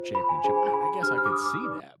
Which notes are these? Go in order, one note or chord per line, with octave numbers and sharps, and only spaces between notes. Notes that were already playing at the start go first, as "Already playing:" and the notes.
Already playing: F4 C5
B5
G#5
D4 G#4 C5 G#5
G#5
B5
D4 G4 C5 F6
F6
D6
D#6
D6
D#4 B4 D5